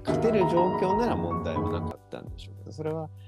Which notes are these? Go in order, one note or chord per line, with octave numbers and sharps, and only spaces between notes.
D#2 D#3 F#3 A#3 E5
E5
A#5
D#2 D#3 F#3 A#3 A#5
B5
A#5
F#1 E2 D#3
C#6
F#1 E2 D#3 B5